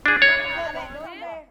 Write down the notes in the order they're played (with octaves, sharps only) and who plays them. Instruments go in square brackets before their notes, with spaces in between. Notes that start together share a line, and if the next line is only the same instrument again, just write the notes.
[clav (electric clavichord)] D4 G#4
C#5